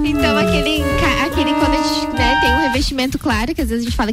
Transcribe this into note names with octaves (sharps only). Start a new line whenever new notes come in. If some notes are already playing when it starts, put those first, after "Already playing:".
G#4 E5
D4 C#5
D4 D#4
G5 A#5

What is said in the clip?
Então aquele, aquele quando a gente né, tem um revestimento claro, que às vezes a gente fala